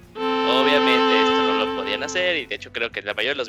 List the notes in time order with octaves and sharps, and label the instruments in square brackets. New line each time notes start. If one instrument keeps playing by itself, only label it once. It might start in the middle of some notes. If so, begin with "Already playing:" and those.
[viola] C4 A4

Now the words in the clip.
Obviamente esto no lo podían hacer y de hecho creo que la mayoría de los